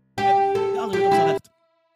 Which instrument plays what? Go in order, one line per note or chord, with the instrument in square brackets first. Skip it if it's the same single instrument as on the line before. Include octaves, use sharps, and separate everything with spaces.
[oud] G4
A4
G4
E4